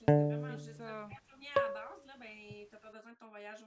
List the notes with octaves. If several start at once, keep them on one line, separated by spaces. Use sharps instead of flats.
D3
C#5